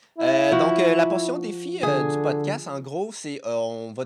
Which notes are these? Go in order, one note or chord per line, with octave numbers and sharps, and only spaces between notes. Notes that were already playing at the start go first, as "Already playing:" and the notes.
E4
F3 F#4
D3 G#4